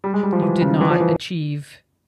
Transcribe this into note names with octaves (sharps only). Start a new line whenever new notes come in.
G3
G#3
G3
F3
E3
C#3
E3
F3
E3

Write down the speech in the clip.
you did not achieve